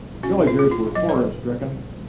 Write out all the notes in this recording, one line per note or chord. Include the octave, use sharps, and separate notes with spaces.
C#4 F#4
F4
G#4
F4
F#3 D#5
C#5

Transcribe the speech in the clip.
villagers were horror-stricken.